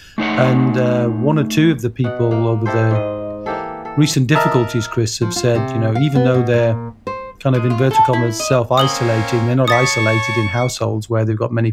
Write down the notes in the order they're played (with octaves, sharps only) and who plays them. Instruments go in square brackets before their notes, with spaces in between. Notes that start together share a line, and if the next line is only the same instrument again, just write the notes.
[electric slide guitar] A3 D#4 C#5 F#5
[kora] B2 F#5
A#3
E4 G4 A4 C5
G#2 D#5
E3 A#3 G4 A4
A4
[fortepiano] A#4 D#5 E5 A5 A#5
[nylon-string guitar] F3
F4
C3
F5
B3
B2
A#2
C5
[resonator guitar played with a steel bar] G#3
F4
A4
E4
D#5
[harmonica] A#3 C4 C#4 [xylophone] D#6 F#7 G7
[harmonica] C#5 A5 [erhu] C#6 [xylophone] D#6 A6 B6